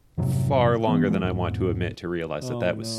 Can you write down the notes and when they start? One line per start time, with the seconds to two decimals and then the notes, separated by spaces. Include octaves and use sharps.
0.18 F2 G#2 C3 F#3
0.88 E3 B3
1.08 F3 G#3
1.24 E1 G#2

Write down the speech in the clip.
far longer than I want to admit to realize that Oh, that was no.